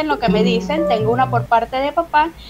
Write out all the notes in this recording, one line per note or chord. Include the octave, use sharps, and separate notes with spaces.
G#4
F#3
D5
B2